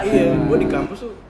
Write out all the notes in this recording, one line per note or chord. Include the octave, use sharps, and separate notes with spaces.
C#3 G#3 D#4 F#4
D#2
C#3 G#3 D#4 F#4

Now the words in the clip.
Iya, gue di kampus tuh